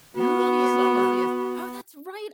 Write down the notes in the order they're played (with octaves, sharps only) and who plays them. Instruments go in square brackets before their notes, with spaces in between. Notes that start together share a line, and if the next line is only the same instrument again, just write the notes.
[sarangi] B3 [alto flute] F#4